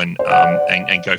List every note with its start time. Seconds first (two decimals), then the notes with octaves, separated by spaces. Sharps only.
0.19 C5
0.31 F#5
0.42 D5